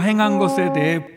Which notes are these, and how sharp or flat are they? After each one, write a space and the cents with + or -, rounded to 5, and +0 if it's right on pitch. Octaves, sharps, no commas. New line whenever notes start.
C#4 -30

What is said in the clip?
행한 것에 대해